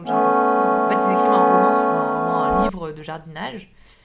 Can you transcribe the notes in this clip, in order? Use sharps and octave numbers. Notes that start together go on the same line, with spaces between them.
A3 B3 C#4